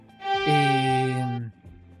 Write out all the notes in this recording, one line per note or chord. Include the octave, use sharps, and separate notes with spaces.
G4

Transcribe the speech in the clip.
Eh,